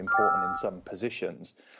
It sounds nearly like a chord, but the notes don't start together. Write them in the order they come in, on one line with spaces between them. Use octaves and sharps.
F6 D6 G5 A6 E6